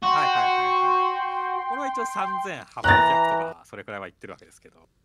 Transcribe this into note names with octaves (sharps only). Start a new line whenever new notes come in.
F#4 G5 C6
E3 A#5 F#6 A6